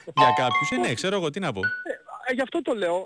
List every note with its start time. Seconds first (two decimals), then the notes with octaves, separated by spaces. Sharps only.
0.17 D#5 F#5 A5 C6
0.51 C#6 C7
1.63 F#6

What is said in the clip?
Για κάποιους, ε, ναι, ξέρω εγώ τι να πω. Ε, ε, γι' αυτό το λέω.